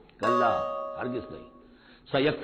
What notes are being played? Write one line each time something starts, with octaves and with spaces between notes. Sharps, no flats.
C#5 D#5